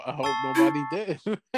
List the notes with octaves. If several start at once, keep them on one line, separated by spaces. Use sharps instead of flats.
A5 C#6 E6 A6 C7
E4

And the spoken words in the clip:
I hope nobody did.